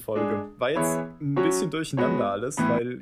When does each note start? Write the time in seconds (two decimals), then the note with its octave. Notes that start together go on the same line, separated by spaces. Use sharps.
0.15 G#3 D4 G#4
0.76 E3 B3 E4 G#4 C#5
1.36 F#3 C#4 F#4 C#5
1.97 G#3 B3 F#4 C#5
2.57 A2 E3 B3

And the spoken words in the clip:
Folge. War jetzt ein bisschen durcheinander alles, weil